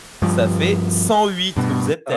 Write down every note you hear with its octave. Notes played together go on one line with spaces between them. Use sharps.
G2 F3
G2 B2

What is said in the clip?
Ça fait 108. Vous êtes Ah.